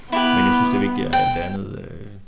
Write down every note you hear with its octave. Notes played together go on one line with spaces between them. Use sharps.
B3 E4 G4 B4
G5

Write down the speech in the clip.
Men jeg synes, det er vigtigt at have alt andet, øh,